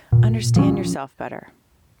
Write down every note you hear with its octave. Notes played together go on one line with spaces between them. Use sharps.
A#2
F3 C#4